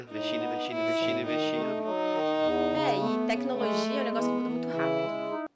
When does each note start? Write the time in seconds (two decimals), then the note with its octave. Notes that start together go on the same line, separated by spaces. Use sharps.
0.11 A2 D#4
0.40 B3
0.69 A2 E4
0.97 A2
1.26 D#3 D#4
1.56 A3
1.85 F#3 D#4
2.13 D#3
2.42 E2
2.71 C#3
3.00 A3 B3
3.30 C#3
3.58 G#3 A3
3.87 G#3
4.16 E3 B3
4.45 E3
4.73 C#3 E4
5.02 G#3
5.31 D#4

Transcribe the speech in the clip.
Investindo, investindo, investindo, Sempre. investindo. É, e tecnologia é um negócio que muda muito rápido, né?